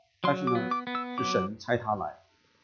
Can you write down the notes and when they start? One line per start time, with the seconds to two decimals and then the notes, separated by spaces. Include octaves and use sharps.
0.24 F#3 C6
0.47 D6
0.55 B3
0.71 D6
0.87 B3
0.95 E6
1.18 F#3 D6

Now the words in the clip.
但是呢是神差他来，